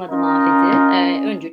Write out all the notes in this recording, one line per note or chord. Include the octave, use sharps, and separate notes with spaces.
C#4 D#4 F4 A#4